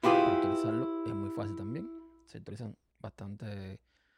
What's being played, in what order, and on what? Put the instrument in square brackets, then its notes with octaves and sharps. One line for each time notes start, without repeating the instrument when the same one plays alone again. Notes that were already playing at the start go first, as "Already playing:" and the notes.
[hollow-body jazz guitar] E4 F4 G4 G#4 B4